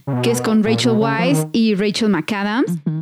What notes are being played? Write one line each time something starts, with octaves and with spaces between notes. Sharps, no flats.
C#3
B2
A#2
B2
C#3
F3
D#3